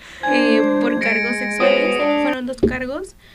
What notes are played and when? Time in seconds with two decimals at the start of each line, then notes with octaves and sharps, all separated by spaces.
0.23 D4 C5 G#5 G#6
1.01 G#3 A#6 C#7 D7
1.60 B3 F4 F#4 C5 C#5 D#6
2.00 D4 D5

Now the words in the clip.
eh, por cargos sexuales. Fueron dos cargos